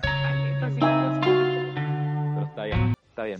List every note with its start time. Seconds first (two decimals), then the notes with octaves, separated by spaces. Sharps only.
0.04 C#3 C#5 A#5
0.82 C4 D#4 E5 G#5
1.23 F4 F#4 F5 C6
1.77 D3
2.72 A2 F3 F#3 B3